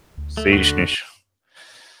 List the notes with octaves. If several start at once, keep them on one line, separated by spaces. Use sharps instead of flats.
D2
A3
D#2 D3 F#4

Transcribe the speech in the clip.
sehe ich nicht.